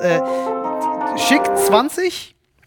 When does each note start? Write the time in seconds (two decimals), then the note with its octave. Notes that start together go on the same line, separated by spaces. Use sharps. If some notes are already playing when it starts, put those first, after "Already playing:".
Already playing: F4 C5
0.10 C4
0.28 C5
0.46 A4
0.64 D#4
0.83 D#4
1.01 D4
1.19 A#3
1.37 G3
1.56 G3